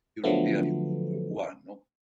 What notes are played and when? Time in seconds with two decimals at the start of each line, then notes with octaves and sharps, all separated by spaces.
0.24 D3 F3 F#3 A3 B3